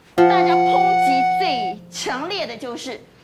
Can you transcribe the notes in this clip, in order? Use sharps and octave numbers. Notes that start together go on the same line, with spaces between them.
F3 F#5